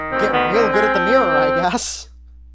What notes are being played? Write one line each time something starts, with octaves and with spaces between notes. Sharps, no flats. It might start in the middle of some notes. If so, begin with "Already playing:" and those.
Already playing: D#3
D2 C4
D#3 B3
D3 C4
G#3
F3
F3
F3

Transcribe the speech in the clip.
get real good at the mirror, I guess.